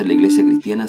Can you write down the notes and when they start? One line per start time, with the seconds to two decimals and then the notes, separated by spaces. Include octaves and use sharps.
0.08 D4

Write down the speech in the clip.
en la iglesia cristiana